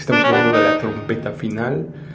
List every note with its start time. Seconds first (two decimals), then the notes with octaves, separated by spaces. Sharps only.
0.12 D4
0.24 C#4
0.32 G3 B3 D4
0.53 D#4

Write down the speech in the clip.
estamos hablando de la trompeta final,